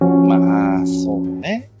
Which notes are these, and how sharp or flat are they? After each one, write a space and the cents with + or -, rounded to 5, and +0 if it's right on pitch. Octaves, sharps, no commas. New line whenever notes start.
F3 +0 C#4 +0 F#4 +0